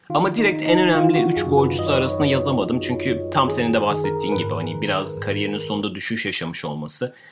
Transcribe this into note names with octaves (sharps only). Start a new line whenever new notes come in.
D#3 F4
D#4
D#3
D#4
D#3 F4
F4
F#4
F#2 G#4
B4
F#2 D#5
C#5
B4
C#5
F#2
F#2
F#2
D#3 G#4
G#4
D#3
A#4
G#2 B4
D#3
G#2